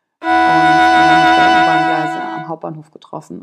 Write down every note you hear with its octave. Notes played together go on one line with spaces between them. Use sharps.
E4 F#5